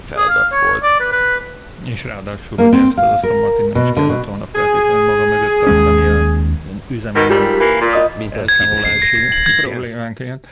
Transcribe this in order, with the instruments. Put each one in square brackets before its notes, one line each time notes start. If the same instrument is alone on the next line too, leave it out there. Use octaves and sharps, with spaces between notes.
[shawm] G#4
F5
C#5
D5
B4
B4
[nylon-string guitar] A#3
C4
F5
A#4
B2
D3
B2
[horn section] G#4
[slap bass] D#2 G#3 C#4
[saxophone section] B2 D#3
[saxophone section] G#2 G3 [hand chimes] F4 G4 A#4
[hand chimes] B6
[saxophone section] E3 A#3
A#2
[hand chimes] F4 D#5 D#6
[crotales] G#6
C7
A#6
F#7
G#6